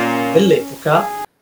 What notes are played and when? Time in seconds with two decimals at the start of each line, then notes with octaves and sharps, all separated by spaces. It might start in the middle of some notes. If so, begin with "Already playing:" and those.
Already playing: A#2 C#4
0.91 G#4